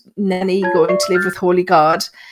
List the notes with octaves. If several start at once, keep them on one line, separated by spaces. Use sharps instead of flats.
F4 C#5 A5 G#6
A#4
D5 E5 C#6 C7
E6
F6 G6 A6